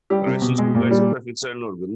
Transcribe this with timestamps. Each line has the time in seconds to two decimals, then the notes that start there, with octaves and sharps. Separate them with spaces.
0.10 G3 G4
0.26 C3
0.41 B2
0.58 G#3
0.74 A#2
0.91 G3